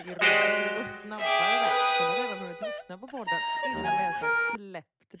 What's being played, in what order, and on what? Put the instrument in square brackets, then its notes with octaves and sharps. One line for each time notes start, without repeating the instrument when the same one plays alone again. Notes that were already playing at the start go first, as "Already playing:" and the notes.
[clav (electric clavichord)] G#3 F#4 G4 C5 D5 D#5
[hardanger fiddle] G#4 G5 [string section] E5 D6
[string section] B4 D#6
[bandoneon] A#5
D#2
G#5
A#4